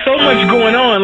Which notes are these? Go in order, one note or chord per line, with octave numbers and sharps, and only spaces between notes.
B1 G4 A4 E5 G5 D#6